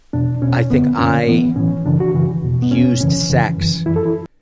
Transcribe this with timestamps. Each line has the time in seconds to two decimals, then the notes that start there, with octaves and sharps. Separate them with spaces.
0.13 E2 B2 D4
0.42 E2 B2 C#4
0.70 F#2 D3 B3
0.99 F#2 D3 C#4
1.27 A2 E3 B3
1.56 A2 E3 C#4
1.86 F#2 C#3 E3 D4
2.00 F#4
2.14 F#2 C#3 E3
2.43 E2 B2
2.62 B3
2.71 E2 B2 C#4
3.00 F#2 C#3 E3 C#4
3.29 F#2 C#3 E3
3.57 F#2 E3
3.86 F#2 E3 E4
3.96 A4
4.05 E4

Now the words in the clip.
I think I used sex